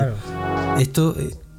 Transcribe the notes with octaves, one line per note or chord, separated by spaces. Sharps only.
F#2 C#3 E3 F#4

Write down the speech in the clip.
Claro. Esto eh,